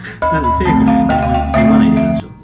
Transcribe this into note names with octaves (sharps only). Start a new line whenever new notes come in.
D2 B5
B5
D3 A3 C4 A5
F5
D2 G5
F5
G5
D3 A3 C4 E5
E5